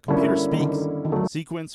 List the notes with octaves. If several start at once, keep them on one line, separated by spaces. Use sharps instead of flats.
D3 G3 A#3 C#4 E4
D#3
D3
D#3
D3 F#3 A3